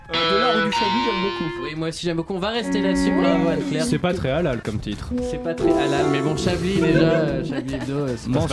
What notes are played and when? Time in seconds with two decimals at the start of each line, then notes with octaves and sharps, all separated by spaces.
0.14 E3
0.73 F4 A#5
2.58 F#3 C#4
5.11 B3
5.60 E4 F4 G4 A4
5.99 F#4 A4 F5
6.75 E3 F#3 E4
6.93 D#3 A#3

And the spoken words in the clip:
Euh, de l'art ou du Chablis, j'aime beaucoup. Oui, moi aussi j'aime beaucoup. On va rester là-dessus. Bravo Anne-Claire. C'est pas très halal comme titre. C'est pas très halal, mais bon, Chablis déjà, euh, Chablis Hebdo,